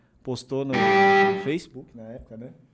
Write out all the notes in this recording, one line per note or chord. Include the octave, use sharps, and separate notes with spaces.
G2 G4